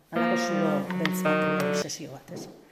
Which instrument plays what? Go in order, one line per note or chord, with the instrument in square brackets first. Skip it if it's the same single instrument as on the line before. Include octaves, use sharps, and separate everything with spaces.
[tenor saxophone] F3 [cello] A#3
[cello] G3
F#3
[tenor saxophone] D#3
D3